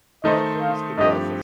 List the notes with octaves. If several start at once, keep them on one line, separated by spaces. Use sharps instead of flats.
D#3 A3 D#4 A4 C5 D#5
F5
G2 F3 A3 C4 G4 D#5